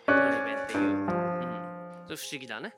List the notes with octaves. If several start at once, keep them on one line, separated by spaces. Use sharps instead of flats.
C#4 D5 F#6
G2
F3